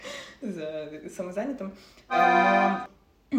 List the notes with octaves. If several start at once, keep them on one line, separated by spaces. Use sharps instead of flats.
B3 F4 G5 D#6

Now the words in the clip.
за самозанятым. Но